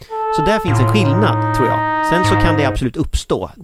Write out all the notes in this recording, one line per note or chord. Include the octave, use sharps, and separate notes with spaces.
A4
A2 F4
D#4
G#2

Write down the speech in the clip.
Så där finns en skillnad, tror jag. Sen så kan det absolut uppstå.